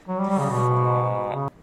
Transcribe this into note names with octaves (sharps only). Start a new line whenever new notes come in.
F#3
G3
G3
C#3
B2
C#3